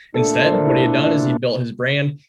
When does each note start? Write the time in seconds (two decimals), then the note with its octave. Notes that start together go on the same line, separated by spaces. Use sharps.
0.14 A#2 A3 D4 A4
0.41 C5
0.52 A#4
0.66 E4